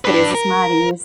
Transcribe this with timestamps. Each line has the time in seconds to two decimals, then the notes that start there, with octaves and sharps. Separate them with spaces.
0.05 D4 B4
0.35 A#4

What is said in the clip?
presas marinhas